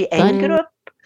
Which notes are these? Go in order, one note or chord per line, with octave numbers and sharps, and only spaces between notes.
G3